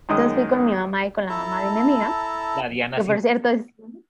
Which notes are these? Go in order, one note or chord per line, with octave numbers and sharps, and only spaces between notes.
F#2 D#3 G#3 D#5 D#6
E4 A4 A5 A#5